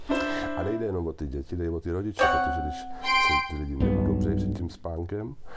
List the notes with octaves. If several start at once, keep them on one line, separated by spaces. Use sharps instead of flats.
D4 E4 C5
C4 C#5 F#5
G5 C6 D7
B1 G2 B3